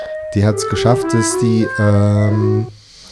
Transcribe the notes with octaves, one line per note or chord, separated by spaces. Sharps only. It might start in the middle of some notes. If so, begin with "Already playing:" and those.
Already playing: D#5
A4
G4
A4
G4
E4
F#4
C5
D#5
E5
E4
F#4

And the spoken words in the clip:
Die hat es geschafft, dass die ähm,